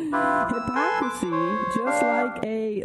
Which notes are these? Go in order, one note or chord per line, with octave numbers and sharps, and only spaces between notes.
E4 F4 G4 B4
E6
A4 B4 G#5 C6 E6
D6
C5 C#5
D4 G4 F5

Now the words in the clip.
Hypocrisy, just like a